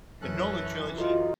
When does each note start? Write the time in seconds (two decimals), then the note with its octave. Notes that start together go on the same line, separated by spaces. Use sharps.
0.22 F#2 E3 C#4 A4 F#6
0.96 D#4 F4 F#4 A4 D#5